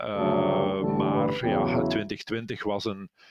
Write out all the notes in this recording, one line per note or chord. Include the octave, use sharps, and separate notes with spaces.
D2 C#3 F#3 A3 A4
G4
A1 G2 D3 G3 A4
B4
E2 C#3 F#3 G4
E4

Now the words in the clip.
Uh, maar ja, 2020 was een